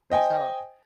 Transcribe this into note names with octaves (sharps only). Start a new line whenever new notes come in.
C5 D#5 G5 G#5